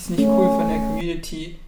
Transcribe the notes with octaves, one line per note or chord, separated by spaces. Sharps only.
A3 C#4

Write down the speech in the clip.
es nicht cool von der Community,